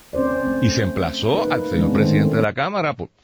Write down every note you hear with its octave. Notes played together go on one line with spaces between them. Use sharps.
C4 C#4 C5 D5
A3 C4
A#3 D#4 B4
D3 G#3 B3 C#4 D4
D3 D#3 A3 C4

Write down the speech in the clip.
Y se emplazó al señor presidente de la Cámara, por,